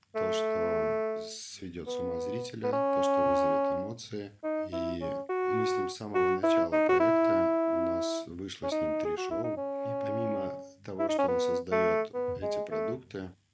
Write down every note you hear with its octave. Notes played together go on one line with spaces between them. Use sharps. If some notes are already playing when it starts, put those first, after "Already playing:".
A3
B3
B3
C#4
D#4
E4
C#4
F#4
F#4
E4
D#4
F#4
E4
C#4
D#4
G#4
F#4
E4
D#4
C#4
E4
D#4
C#4
B3
A3
B3
G#3
A3